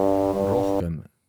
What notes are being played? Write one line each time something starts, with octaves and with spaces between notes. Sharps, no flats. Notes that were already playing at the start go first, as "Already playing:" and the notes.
Already playing: G2
G2